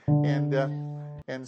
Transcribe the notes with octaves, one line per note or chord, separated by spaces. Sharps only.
D3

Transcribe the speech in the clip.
And uh, and